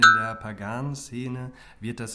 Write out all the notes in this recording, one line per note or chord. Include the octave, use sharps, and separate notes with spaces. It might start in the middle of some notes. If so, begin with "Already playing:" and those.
E6 F#6 G6